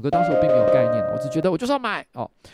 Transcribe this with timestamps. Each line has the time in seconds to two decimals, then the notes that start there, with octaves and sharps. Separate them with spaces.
0.13 D4 D5 F5
0.31 C5 D#5
0.38 C3
0.49 C5 D#5
0.59 G3 D5
0.68 C5 D#5
0.86 G3
1.09 C3